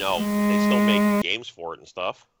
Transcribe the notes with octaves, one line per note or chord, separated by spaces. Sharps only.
G#3